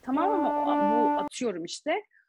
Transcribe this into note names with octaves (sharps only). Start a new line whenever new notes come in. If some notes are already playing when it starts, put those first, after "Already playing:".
D4
D4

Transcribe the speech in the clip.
Tamam ama bu atıyorum işte